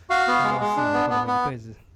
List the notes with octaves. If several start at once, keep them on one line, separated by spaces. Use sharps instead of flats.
F#4 F5
B3
G#3
G#3
D4
B3
B3
B3